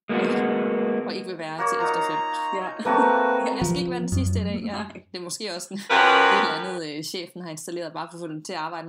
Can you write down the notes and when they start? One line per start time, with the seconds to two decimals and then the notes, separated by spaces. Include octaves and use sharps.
0.09 G#3 A#3 B3 E4 F#4
1.58 A#3 F#4 C#5
1.80 D#4 F4 A#5
2.85 A3 A#3 C4 F#4 B4 C#5
3.62 F3
4.12 F#2
5.90 F#2 F3 G4 A#4 B4 F#5